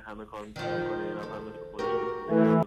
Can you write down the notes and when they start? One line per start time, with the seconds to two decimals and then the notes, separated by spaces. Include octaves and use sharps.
0.56 D#3 F3
1.23 A4
1.79 F#4 G4 A#4
2.29 E3 A3